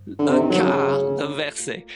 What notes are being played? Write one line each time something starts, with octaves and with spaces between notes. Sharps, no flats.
D3
C3
D#3
F#3
C#3